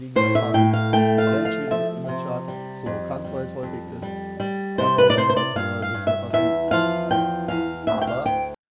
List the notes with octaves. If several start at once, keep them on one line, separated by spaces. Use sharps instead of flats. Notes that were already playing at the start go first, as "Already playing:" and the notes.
A2 C5
E5
A2 G5
F5
A3 G5
F5
F3
F5
F3 E5
C3
G3
F2
G3
F2
G3
G3
C3 C5
B4
D5
C3 C5
C5
D5
G2 F5
F5
G2
E5
E2 E5
F3 F5
E2 G5
E2 F5
D2 E5
G5
F5
D2 G5